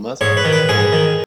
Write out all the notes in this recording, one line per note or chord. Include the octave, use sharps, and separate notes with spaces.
G#2 C#5
B4
D#3
B4
G#2 G#4
D#3